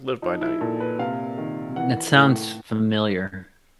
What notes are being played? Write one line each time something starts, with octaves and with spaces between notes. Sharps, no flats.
F3 D#4
E4
A#2 A4
B4
C3 F5
D#3
E3 F#5
A2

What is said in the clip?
Live by Night. that sounds familiar.